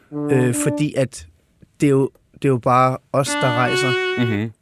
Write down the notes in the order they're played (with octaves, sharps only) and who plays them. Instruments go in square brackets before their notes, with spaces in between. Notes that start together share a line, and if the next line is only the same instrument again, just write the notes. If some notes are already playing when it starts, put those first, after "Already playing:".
[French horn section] D3
D4
[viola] D4
F#4